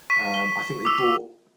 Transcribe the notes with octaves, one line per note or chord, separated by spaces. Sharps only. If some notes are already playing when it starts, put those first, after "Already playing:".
C#6 B6 D#7
G7
D6 E6 F7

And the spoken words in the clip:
um, I think they bought